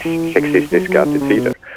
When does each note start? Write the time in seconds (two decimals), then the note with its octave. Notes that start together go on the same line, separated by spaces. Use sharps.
0.05 E3
0.38 D3
0.71 F#3
0.88 F#3
1.05 D3
1.21 C#3
1.37 B2